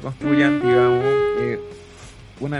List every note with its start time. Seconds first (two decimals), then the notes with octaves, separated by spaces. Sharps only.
0.22 D4
0.63 F#4
1.03 G#4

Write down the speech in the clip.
construyan, digamos, eh, una